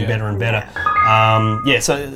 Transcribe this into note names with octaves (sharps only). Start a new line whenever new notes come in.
G#6
D#6
C7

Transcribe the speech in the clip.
Yeah. better and better. Um, yeah, so